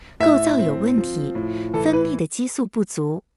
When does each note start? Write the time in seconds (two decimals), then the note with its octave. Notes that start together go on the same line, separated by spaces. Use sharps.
0.20 A2 E5
0.59 C4
0.98 F3
1.35 A2
1.74 E3 A4
1.93 B4